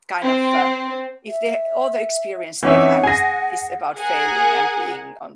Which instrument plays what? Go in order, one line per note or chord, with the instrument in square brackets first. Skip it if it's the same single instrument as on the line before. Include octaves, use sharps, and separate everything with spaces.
[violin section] C4
[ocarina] E5
[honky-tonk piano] E3 E5 [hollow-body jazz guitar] C4 C#4 D#4 [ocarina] F#5
[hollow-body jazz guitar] G#4 [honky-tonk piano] G#5 A#6
[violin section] G#4 A#4 F#5 G#5